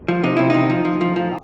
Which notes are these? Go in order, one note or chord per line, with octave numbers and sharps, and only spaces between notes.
F3
C3 D#4
C3 E4
C3 D#4
F3
F3
F3
F3